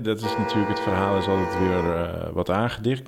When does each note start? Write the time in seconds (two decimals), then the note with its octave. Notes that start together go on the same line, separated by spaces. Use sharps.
0.23 A2 A#3 G4 B4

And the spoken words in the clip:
dat is natuurlijk het verhaal is altijd weer eh, wat aangedicht.